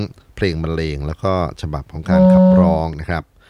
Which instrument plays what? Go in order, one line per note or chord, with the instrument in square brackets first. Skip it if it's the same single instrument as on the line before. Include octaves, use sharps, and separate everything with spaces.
[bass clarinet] F#3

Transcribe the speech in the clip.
เพลงบรรเลงแล้วก็ฉบับของการขับร้องนะครับ